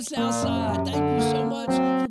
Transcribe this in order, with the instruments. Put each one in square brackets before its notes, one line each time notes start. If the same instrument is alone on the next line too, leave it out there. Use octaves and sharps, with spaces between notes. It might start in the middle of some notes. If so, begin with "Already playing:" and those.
[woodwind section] A#2 [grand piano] A#3
[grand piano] F#2
[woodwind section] C3
[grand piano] F#2
[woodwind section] D3 [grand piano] D4
[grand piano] A#3
A#3
[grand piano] F#3 [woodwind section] C4